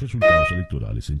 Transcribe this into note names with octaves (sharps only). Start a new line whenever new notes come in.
D#5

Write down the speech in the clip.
resultados electorales en